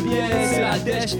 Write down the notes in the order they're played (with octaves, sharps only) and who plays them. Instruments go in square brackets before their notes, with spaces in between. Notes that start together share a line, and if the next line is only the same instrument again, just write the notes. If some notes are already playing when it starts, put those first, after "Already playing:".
Already playing: [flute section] E4
[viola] C4 [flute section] B4 F#5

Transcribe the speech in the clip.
bien, c'est la dèche.